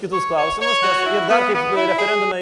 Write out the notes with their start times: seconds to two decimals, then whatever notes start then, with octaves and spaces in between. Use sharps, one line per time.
0.13 C#5
0.37 C#5
0.60 C#5
0.83 F#4
1.06 E4
1.29 B3
1.53 B3
1.76 E4
1.99 G#4